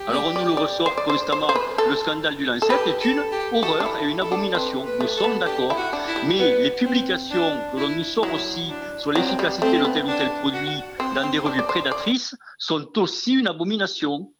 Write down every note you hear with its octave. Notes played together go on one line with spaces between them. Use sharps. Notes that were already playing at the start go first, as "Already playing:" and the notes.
Already playing: G4
D5
D5
D5
C5
D5
C5
C5
C5
B4
A4
A4
G4 B4
A4
G4
F#4 A4
D4
E4
E4 A4
D4
C4 B4
B4
A3
A4
B3
D4 G4
E4
F#4
D4
E4
G3
B3
C4
D4
E4
F#3 E4
D4
F#3 C4
G3
A3 C4
B3
D4
F#4
C4 C5
C4
D4
D5
C5
D5